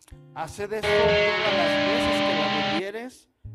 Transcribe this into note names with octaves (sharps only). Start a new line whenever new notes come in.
E2 G#3
F#3
G3 G#3 D4